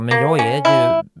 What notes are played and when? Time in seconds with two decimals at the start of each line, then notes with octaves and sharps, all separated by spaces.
0.11 A#3
0.39 C#4
0.65 E4